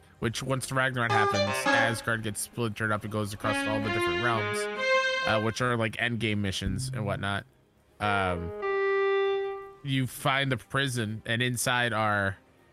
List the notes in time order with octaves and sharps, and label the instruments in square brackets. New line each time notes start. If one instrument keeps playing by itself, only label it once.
[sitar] G4
D5
C3
C4
[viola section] C#4
F4
G#3
C5
[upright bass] C3
[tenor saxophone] A#4
G#3
G4